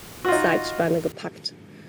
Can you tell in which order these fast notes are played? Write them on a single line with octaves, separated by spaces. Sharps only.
F#4 F4 D#4